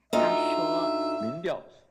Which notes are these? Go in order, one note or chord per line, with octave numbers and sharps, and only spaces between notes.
D2 D#4 F4 E5